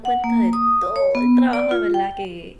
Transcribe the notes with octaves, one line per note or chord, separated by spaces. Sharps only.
F#5
A#3
D#6
C#5
B3
D5
F4
G5